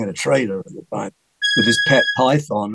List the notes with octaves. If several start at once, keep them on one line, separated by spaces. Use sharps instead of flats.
G#6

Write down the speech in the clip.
in a trailer at the time with his pet python